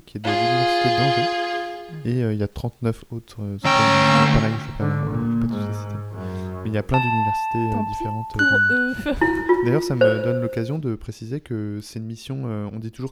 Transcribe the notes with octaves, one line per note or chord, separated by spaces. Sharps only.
F4 G#4
D2 C#4 G5 A#5 E6
D3
A#2
G#2
F#2
A5
F#6
E4
F4
C5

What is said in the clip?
qui est de l'université d'Angers Ah. et euh, il y a 39 autres euh, auteurs euh, Ah donc oui. pareil je ne vais pas je vais pas tous les citer mais il y a plein d'universités euh, différentes euh, dans le monde. D'ailleurs ça me donne l'occasion de préciser que c'est une mission euh, on dit toujours